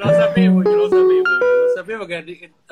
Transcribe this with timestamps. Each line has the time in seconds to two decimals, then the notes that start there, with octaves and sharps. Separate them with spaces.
0.09 D5
0.37 F#3
0.66 G#4
0.92 F#4
1.25 F6
1.41 B4